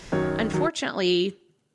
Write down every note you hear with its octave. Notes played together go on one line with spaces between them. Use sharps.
F#2 D#3 F#3 C#5
D#3 F#3